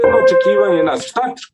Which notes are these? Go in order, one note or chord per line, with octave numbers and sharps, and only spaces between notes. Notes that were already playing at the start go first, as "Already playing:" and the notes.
C5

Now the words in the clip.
jedno očekivanje nas. Šta,